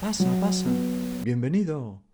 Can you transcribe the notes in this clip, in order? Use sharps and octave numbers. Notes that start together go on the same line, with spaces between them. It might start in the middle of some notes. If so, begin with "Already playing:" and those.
F#3
B3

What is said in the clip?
pasa, pasa. Bienvenido,